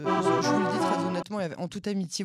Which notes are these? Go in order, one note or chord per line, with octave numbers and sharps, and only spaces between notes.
F#3 E4 G4
B2 E4 G4
B2 D4 F#4
B2
F#4
F#3 C#4 E4
A2